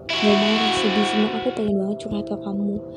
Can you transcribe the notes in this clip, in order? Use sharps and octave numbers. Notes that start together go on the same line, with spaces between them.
E4 F#4